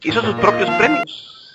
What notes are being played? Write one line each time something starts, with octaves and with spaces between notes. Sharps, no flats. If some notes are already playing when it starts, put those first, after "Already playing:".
A#2
A#2
A#3 D#5
F4
F3 F5
F3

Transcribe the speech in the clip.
Hizo sus propios premios.